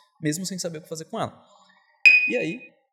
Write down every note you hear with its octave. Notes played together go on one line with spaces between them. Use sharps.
D#7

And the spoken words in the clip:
mesmo sem saber o que fazer com ela. E aí,